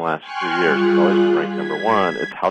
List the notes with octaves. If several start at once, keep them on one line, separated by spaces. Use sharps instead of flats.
G5 G#5 C6 C#6 F6 F#6
G3 F4 G#4 F#6
G#6 B6